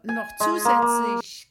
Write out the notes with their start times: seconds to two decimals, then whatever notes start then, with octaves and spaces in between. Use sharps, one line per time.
0.09 G#5
0.40 G#3
0.65 A#3
0.82 A#3